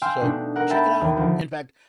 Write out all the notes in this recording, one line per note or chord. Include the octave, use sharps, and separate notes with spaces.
F5 G5 G#5 C6 E6
B2 A3 D4 D#4
A#4 F#5
E5 G5 A5 B5
D#2 D#3
D2 F3